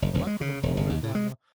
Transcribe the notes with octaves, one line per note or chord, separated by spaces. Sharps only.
F#1
E1
G#3
C#3
E1
G1
D#2
A2
G#3